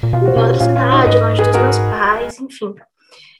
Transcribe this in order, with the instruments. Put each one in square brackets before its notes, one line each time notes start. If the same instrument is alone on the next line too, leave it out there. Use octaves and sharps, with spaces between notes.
[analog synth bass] A#2
[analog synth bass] B2 [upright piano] F4
[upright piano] F#4
[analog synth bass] B2 [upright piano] C#4 F4
[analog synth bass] A#2 [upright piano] C#4 F4
[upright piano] C#4 F4
D#4 F#4
[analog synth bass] G#2 [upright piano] B4 D#5
[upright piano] G#4 B4
F#4 A#4